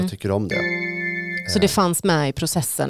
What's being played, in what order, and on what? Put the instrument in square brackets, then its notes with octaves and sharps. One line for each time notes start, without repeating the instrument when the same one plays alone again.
[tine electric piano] F3 G3 [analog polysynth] A6 C7 C#7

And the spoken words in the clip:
Jag tycker om det. Så det fanns med i processen?